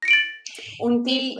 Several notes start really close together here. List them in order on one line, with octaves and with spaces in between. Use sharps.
A#6 C#7 D7 F#7 A6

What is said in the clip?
Un tip.